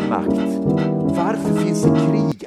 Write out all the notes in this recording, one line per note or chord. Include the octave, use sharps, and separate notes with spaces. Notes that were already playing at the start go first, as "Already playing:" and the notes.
Already playing: G3 A#3 D#4
G3 A#3 C#4 E4
D#3 G3 B3 E4
G3 C#4 E4
E3 G#3 D#4
D#3 A#3 C#4 E4